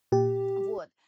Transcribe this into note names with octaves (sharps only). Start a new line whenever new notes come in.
A#2 G4